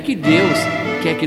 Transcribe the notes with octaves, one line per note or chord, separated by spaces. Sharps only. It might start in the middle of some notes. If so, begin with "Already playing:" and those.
G#2 B2 E3 D4 E5 F5
B3 D4 A4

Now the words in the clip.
que Deus quer que